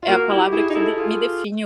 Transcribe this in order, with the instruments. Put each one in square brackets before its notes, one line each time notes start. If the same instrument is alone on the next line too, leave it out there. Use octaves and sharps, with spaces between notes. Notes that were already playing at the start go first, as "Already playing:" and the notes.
[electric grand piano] F4
[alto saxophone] A#3 [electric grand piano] F#4
[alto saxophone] E4 [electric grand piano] G4
[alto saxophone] E4 [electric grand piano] G#4
[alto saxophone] D#4
[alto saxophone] E4 [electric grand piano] A4
[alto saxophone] F4 [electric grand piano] G#4